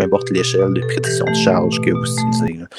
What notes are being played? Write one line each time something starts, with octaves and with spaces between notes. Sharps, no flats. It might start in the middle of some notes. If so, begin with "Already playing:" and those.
Already playing: G4
B2
B2
B2
A2 A4
E3 G4
E3 A3
A2
B2
B2
B2 A3